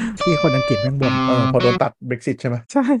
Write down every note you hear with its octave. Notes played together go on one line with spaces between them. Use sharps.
D5
C3
F#3